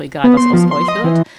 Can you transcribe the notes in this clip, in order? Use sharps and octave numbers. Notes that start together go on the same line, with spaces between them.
B3
C6
F3
C6
D#5
E3